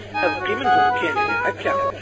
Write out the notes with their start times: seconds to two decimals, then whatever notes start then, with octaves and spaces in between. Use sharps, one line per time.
0.14 D#4 G#5
0.39 F#4
0.64 G#4 F#5
0.78 G#4
0.90 B4
1.02 A#4
1.16 G#4 G#5
1.28 A#4
1.40 B4
1.66 C#5